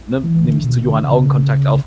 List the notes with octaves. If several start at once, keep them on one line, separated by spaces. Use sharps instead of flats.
E3
D3
B2
D3
C#3